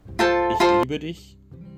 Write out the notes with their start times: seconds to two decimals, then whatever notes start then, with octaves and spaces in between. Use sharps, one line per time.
0.19 F4 A4 C5 A5
0.60 F4 A4 C5 C6